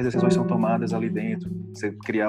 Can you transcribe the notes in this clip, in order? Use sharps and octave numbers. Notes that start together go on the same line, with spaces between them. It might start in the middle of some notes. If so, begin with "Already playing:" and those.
F3 G3 F#4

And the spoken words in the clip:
as decisões são tomadas ali dentro, você criar